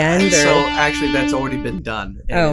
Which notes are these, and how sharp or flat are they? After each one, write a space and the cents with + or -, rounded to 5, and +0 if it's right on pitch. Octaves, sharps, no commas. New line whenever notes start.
D4 +0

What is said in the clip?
uh, end or So actually, that's already been done, and Oh.